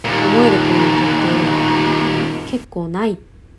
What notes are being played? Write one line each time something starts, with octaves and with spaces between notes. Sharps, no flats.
D#2 A#2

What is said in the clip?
思えるポイントって結構ない